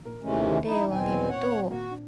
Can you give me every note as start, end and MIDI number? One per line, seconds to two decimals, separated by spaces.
0.23 0.58 39
0.23 0.58 48
0.23 0.58 52
0.23 0.58 56
0.23 0.58 57
0.23 0.58 61
0.65 0.85 63
0.65 0.85 64
0.91 1.29 40
0.91 1.29 47
0.91 1.29 60
0.91 1.29 80
1.29 1.60 73
1.29 1.60 78
1.70 1.94 66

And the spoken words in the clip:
例を挙げると